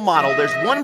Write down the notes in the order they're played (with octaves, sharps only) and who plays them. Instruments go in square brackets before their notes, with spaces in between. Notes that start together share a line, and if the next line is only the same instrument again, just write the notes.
[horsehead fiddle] D#5 E5